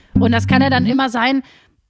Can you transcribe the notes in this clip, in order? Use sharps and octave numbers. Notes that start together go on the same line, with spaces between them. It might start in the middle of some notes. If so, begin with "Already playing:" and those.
G2 G3 C4
D3 G3 C4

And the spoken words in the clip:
Und das kann ja dann immer sein,